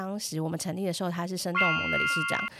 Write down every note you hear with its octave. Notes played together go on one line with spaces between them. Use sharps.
C#6 F6 C7 E7 F7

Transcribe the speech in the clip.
当时我们成立的时候，他是生动盟的理事长，